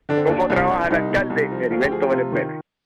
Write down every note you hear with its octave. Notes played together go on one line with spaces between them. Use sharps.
D3 D4
C4
D#2 D4
C2
C2
C2 D#4
B2
C2
F3
D2 F4
G4
F3 G#4
G4
C3 F4
D#3